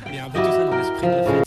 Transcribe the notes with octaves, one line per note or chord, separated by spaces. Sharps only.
G5
E4 F#4 G4 D#5
A#4 G5
F3
A2 C#3 G#3